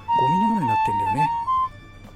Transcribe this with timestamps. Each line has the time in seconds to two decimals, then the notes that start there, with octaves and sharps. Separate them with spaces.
0.08 A#5
0.61 A#5
0.68 A5
0.87 A#5
1.06 A5
1.16 A5
1.26 A#5
1.46 C6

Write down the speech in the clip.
5ミリぐらいになってんだよね。